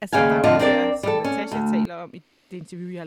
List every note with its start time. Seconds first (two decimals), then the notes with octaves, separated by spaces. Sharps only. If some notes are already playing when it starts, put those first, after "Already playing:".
0.13 D#2 C#3 G3 F5 G#5
0.44 F2 D3 D4 F4 D#5 E5
0.59 C4 D4 E4 A#4 D5
1.03 G3 A4
1.24 C#4
1.51 D2